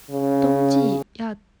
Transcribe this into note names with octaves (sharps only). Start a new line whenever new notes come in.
C#3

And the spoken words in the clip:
冬季要